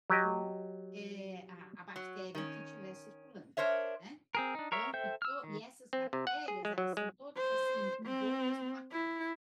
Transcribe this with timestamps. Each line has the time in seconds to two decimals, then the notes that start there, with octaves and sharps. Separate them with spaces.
0.10 F#3 G4 D#5
1.96 F#3
2.35 D#3 C#4
3.57 D4 A#4 C5 C#5 E5
4.35 C4 G#4 A#4
4.55 D4 D#4
4.72 A#4 C#5 E5
4.94 A4 C5 E5 G5 G6
5.22 E6 F6
5.43 D#3
5.93 C4
6.13 C3
6.27 F#5
6.48 G#4
6.65 G#3
6.78 F#3
6.97 G#3
7.37 C5
8.05 C4
8.92 E4